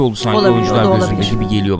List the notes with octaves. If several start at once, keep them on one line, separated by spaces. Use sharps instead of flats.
A#2 A#3 F#4
B2 B3
C#3 C#4
D3 D4
D#3 D#4
F3 F4
F#3 F#4